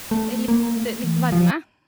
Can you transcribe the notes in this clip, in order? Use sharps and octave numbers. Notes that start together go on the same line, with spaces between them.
A3
A#3
A3
E3
F3